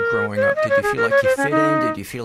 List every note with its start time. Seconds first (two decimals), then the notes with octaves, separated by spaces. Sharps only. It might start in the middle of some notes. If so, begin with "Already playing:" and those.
Already playing: A#4
0.36 C5
0.42 C#5
0.56 D#5
0.69 C#5
0.83 G#4
0.97 A#4
1.10 C#5
1.24 C5
1.37 C#4
1.51 D#4